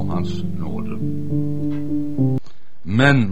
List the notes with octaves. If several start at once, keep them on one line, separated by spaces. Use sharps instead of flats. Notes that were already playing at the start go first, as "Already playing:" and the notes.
Already playing: G2 D3
F3
F3
A3
D3
D3
D4
D4
C3